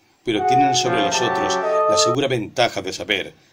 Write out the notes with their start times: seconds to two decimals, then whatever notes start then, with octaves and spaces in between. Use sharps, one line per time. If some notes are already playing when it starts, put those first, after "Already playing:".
0.37 F#4 G#4 F#5
0.83 A#2 C#3 F3
1.12 C#3 F#3 G4 E5 A5
1.63 A4 D#5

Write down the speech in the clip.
pero tienen sobre los otros la segura ventaja de saber